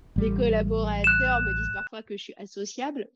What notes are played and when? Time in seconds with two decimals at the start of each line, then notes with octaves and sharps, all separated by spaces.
0.16 A1 G3
1.04 F#6 E7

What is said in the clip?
mes collaborateurs me disent parfois que je suis associable.